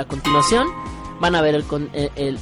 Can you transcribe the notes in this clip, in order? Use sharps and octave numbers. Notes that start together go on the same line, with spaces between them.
C4 D#4 G#4 C6 D#6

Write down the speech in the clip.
a continuación. Van a ver el, el,